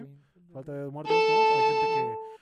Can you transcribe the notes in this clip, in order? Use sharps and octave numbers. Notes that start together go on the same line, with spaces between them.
A4 A5